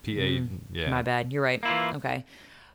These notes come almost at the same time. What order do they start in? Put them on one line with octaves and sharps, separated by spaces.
A#3 E4 F4 E3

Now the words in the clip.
P A, yeah. My bad. You're right. Okay.